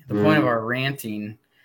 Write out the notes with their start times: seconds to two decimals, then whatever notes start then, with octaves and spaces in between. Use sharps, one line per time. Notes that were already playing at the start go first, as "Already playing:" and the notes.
0.11 G#2